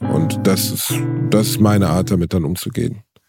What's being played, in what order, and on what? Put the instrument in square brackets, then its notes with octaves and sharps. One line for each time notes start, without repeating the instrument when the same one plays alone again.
[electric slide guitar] G#2 B2 C4 D4 G#5
B2 D3 E4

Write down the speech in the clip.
Und das ist, das ist meine Art, damit dann umzugehen.